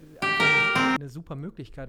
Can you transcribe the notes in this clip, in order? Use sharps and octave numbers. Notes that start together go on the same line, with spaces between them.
G4
A#4
C4